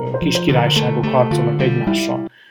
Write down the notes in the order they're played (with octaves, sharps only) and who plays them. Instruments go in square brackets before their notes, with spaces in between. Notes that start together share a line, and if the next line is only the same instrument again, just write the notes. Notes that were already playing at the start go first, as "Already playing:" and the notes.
Already playing: [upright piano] A#4
C5
[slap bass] F3
[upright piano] C5
[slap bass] D3
[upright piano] A#4
[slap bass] A3 [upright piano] A4
[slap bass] A3 [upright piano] G4
[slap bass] D3 [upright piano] F4
[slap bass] G3 [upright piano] F4
[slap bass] G3 [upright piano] E4